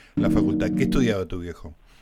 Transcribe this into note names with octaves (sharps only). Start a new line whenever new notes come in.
D#3 F#3 A#3 D4
D#4
D4
D4
D#3 F#3 A#3